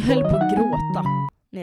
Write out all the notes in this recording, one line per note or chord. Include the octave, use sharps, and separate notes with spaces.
D#3 B4
C#5
F#3 D#5
E5
D#4 F#5
B3 G#5
D#3 A#5
F#3
C#3 B5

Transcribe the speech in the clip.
höll på att gråta när